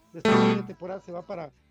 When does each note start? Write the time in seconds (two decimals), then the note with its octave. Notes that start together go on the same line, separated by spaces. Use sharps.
0.25 A3
0.28 G3
0.32 B2